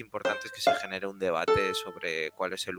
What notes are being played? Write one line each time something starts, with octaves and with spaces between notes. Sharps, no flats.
C5
F5
A4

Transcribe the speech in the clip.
importante es que se genere un debate sobre cuál es el